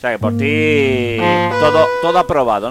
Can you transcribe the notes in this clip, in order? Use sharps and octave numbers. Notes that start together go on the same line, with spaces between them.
G#2 A#3
F3
B4